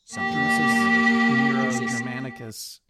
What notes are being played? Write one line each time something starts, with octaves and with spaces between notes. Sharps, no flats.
A#3 G4